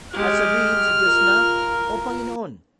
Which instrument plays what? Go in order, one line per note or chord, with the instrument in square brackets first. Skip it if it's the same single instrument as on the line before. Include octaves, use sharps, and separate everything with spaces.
[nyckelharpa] G#3 G4 [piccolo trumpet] F6
[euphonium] F4 [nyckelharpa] A#4